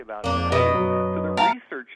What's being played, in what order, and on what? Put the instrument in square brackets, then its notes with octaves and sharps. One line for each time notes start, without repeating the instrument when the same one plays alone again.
[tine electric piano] F2 [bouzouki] A#3 D4
[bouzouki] B2 [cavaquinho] D#5
[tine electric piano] F#2 F#3
[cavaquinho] A#4 F5 A5